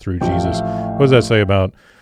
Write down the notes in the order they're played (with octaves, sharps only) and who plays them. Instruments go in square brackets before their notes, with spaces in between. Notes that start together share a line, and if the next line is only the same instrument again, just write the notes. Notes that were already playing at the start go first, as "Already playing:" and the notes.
[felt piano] A1 A2 F3 A3 [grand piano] G5
[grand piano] F5
E5
F5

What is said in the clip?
through Jesus. What does that say about?